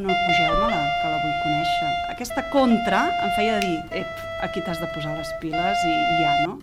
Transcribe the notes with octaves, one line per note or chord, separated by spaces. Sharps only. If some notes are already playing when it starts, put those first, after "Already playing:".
F5
F5
D5
F5
E5
F5
E5
F5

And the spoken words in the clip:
no, pugeu-me-la, que la vull conèixer. Aquesta contra em feia dir, ep, aquí t'has de posar les piles i, i ja, no?